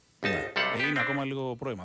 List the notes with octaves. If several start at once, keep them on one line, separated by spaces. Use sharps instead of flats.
G1 C#2 D#4 A5
B1 C3 G3 A4 F5 F#5
B3 G4
C4 D4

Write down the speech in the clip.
Ναι. Ε, είναι ακόμα λίγο πρόημα.